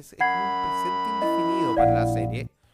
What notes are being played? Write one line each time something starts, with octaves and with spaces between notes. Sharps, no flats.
F#2 F#5 B5 G#6 C7
E4 D#5
A#1 D5 F5 F#5